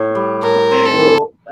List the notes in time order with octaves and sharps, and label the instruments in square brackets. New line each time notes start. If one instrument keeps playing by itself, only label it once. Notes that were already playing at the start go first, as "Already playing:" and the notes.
Already playing: [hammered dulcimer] A2
G3
[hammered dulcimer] A2 [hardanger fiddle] A#4
[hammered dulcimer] C4
[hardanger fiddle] A4
[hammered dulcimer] E3